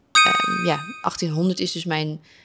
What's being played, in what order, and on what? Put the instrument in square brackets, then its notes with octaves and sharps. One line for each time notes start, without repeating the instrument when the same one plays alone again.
[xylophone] D#6 G6 C#7 D#7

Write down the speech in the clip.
um, ja, 1800 is dus mijn